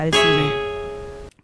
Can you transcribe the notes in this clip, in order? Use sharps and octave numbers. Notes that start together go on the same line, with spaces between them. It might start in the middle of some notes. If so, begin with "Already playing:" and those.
G#4 C#5 E5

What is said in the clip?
al cine sí.